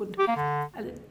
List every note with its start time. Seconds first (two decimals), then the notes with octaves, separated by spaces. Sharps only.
0.19 G4
0.28 A#3
0.36 D3